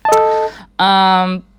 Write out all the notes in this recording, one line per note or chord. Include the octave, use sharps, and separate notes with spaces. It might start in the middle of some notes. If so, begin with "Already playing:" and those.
A4 D#5 A5